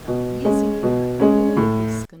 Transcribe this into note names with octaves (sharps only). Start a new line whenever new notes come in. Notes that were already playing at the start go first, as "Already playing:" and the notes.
B2
G#3 C#4
B2
G#3 C#4
A2